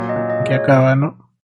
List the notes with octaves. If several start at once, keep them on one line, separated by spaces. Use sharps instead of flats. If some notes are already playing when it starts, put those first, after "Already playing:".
Already playing: A#2 F#3
D#5
A#2
D#5
G#3
C#5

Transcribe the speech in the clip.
qué acaba, ¿no?